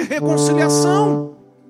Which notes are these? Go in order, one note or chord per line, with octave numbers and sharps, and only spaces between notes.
D3